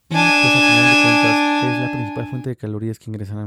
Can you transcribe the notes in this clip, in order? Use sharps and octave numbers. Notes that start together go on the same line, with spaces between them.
D4 G#5